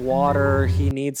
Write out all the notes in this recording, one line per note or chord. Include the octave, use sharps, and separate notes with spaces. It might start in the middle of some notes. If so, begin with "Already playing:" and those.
F3
G2
F2
F2